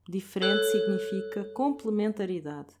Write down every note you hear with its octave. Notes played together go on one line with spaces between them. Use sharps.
A4 C#5 F#6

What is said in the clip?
Diferente significa complementaridade.